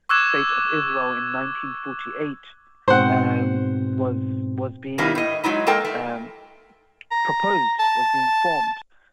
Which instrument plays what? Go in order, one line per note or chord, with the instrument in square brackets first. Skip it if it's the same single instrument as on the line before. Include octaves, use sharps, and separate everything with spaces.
[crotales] C#6 D6 E6 F#6 G#6 E7
[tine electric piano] G#2 B2 C4 [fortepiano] C5 F#5
[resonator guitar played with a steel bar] D#3 G3 A#3 D#4 E4
A2 D#5
F#3 G#3 D#4 E4
G#3 A#3 A4 A#4 G5
A3
[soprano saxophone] A#5
A5